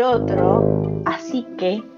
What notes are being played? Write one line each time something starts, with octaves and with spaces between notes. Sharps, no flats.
G#1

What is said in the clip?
otro, así que,